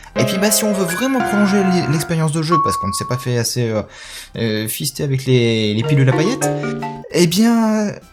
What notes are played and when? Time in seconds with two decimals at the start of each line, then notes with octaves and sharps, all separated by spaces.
0.16 G#3 C5 C#5 D#5 E5
0.88 F#6 G#6 D7
1.20 C2 F4 F5 F#5 F6
2.52 C#6
5.82 D3 A#4 D#5
6.12 D#4 E4 F#4 B4 F5
6.25 C#6
6.41 D3 D4 G#4 C5 D5 F#5
6.63 A#3 G4
6.82 F5 A5